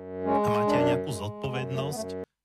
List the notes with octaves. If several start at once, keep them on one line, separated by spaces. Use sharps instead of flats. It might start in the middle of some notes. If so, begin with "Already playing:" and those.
Already playing: F#2
G#3 C#4
F#2 D4
G#3
F#2 B3
A3
B3
F#2 A3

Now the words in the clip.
a máte aj nejakú zodpovednosť,